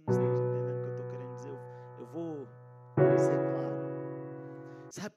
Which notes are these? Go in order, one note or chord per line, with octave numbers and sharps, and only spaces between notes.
B2 F#3 B3
C#3 E3 B3 F#4 C#5